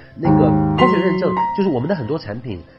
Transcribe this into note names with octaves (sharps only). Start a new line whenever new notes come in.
D#2 G#2
F#3 C6 B6 F7
A#5